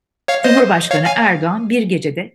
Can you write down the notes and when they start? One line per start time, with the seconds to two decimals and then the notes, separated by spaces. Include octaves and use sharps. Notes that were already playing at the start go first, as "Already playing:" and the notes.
0.28 C#5 F5
0.44 C5 D#5
0.91 C#5 F5
1.06 F5 G#5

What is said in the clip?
Cumhurbaşkanı Erdoğan bir gecede,